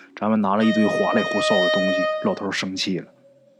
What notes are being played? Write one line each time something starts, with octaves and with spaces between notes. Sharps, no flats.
D#5
D#5